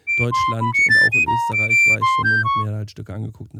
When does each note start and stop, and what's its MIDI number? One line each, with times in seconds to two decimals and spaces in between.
0.08 0.24 98
0.32 0.51 84
0.61 0.71 83
0.74 0.89 97
0.90 1.07 93
1.12 1.23 99
1.27 1.51 82
1.53 1.66 98
1.69 1.94 98
2.02 2.22 84
2.24 2.44 91
2.45 2.61 85